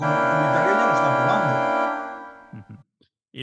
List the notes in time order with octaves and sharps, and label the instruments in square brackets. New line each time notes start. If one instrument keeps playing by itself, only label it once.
[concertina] A#3 C#4 D4 E4 G5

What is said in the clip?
como, como Italia ya lo está probando. Y